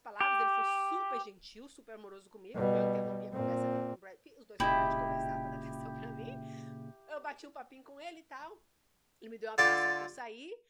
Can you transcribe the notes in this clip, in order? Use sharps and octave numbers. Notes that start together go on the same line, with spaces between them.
G4
B2 G3
A#2 C4
E1 A#2 C#3 E4 G4 D#5
D3 F4 A4 D5 C6